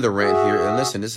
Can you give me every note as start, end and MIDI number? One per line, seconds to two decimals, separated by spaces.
0.20 0.88 66
0.20 0.88 68
0.20 0.88 76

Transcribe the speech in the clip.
the rant here, and listen, this